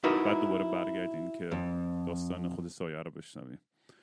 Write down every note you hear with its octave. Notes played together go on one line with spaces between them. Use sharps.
D#4 E4 F#4 A#4 B4 E5
F2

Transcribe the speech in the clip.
بعد دوباره برگردین که داستان خود سایه رو بشنویم.